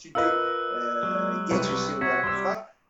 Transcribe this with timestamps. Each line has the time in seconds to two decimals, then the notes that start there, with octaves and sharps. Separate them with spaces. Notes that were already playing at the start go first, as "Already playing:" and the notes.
0.15 F4 A#4 B4 D#5 F5 E6 F#6
1.03 F#3 G#3
1.51 C2 G3 B4
2.01 C3 F#4 C#5 G#6 B6
2.24 G3 C6 E6